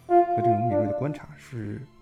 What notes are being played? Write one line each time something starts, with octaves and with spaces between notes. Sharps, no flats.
F4
F4
D4